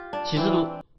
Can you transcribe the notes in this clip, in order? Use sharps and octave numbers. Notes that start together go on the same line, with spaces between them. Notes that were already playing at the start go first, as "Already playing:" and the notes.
Already playing: F4 G4
D4
E3 C4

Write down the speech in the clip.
启示录